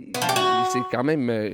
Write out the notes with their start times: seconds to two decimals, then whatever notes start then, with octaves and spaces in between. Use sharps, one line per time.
0.14 B3
0.22 F3
0.29 G4
0.36 F#4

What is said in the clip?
c'est quand même,